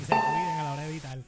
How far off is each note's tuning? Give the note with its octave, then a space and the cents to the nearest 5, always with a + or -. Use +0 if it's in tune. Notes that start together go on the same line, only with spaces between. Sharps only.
A5 +30